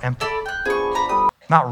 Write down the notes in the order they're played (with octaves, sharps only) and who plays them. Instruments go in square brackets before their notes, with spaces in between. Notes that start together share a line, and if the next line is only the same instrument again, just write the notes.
[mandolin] A4 D5 B5
G5 F#6
[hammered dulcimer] F3 B3 D4 [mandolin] G#4 C#6
[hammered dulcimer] D5
[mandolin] A#5 B5
[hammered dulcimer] G3 A4 B5 [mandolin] D#6